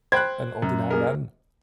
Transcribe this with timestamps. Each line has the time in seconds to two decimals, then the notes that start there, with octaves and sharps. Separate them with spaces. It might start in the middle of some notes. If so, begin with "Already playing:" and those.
0.12 C5 G5 B5 F#6 G#6
0.62 F#2
0.91 A#3 G#4 A#4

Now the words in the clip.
en ordinær venn